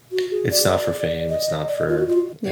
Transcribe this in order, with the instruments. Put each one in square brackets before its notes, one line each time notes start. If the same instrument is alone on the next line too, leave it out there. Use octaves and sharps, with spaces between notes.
[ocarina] F#4
G#4
D5
D#5
D5
D#5
F4
F#4
F4